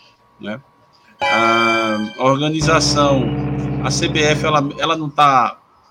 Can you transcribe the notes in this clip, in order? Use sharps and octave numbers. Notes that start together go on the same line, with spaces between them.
C#5 G#5 B5 G6 B6 D7
C2 D3